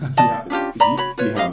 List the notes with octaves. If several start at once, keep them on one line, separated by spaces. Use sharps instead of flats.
D5 D#5 A5
C#4 D4 F4 G4
D5 A#5 B5
F#4 C#5 B5
F4 B4 C#5
G4 D#5 F5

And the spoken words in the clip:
Stíhá, žít stíhám.